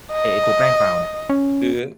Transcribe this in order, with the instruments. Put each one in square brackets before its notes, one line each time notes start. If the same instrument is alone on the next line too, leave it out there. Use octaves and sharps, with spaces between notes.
[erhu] D#5
[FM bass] C#4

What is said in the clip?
ไอ้ตัวแป้งฟาวเนี่ยคือ